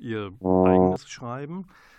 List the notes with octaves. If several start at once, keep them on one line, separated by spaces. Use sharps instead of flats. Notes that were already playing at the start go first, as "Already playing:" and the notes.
F#2